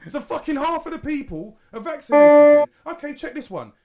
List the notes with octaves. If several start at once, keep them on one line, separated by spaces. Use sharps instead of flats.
D4